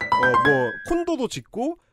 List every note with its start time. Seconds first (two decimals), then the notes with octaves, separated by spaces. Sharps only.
0.01 B6
0.12 B5
0.23 G6
0.34 C6
0.45 G#6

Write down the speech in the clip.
어 뭐 콘도도 짓고